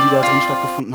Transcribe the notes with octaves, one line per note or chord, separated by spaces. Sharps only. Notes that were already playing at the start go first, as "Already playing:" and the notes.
Already playing: C4 D5
F4